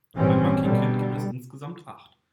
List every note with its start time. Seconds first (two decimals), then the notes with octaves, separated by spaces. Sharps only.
0.16 G#1 A#2 E3 G3 C4 C#4
0.63 B2 D3 G3